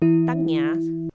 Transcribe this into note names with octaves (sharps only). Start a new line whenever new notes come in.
E3 E4